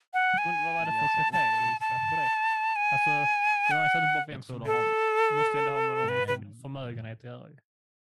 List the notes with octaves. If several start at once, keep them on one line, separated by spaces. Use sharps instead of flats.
F#5
G#5
A5
A5
A5
G#5
F#5
A4
B4
B4